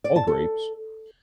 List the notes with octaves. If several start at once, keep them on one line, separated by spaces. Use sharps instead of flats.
D5
A5
A4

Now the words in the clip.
all grapes.